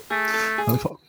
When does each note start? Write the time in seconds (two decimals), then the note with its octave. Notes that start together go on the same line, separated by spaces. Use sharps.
0.11 A3 G#4
0.34 A4
0.58 G#4